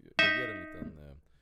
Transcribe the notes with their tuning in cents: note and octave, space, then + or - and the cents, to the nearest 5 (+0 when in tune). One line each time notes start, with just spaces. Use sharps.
D#4 +0 E5 -15